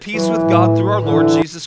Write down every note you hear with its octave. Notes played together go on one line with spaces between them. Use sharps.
E3 F#3
A2
D3 E3